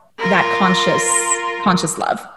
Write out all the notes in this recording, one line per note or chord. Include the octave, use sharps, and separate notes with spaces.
F4 A#4